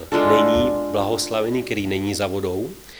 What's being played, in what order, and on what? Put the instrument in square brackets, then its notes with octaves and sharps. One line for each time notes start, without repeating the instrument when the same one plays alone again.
[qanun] G#3 D4 F4 A4